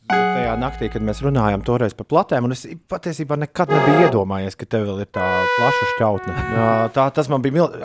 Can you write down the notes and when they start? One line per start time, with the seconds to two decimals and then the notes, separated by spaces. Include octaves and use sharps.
0.10 F#3 G#4 F#5
0.44 A1
3.69 C3 F#3 A#3 G#4
5.16 B4
6.14 F#4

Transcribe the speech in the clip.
tajā naktī, kad mēs runājām toreiz par platēm. un Es patiesībā nekad nebiju iedomājies, ka tev vēl ir tā plaša šķautne. Tā, tas, man bija,